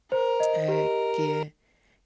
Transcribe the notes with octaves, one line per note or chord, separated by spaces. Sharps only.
A#4 C5
D#5
G4 A#4